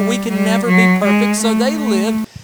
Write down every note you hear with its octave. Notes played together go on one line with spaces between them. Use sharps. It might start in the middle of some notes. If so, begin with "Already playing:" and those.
Already playing: G3
G3
F#3
G#3
A3
A3